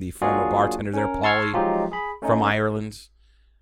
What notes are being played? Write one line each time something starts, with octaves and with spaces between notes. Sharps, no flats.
F#3 A#3 D4 F4 F#4 G#4
C#4 A#4
A5 C6 C#6 E6 F6 G#6
F3 F#3 G#3 D#4 F4 G4
G#4 B5
A3 C#4 D#4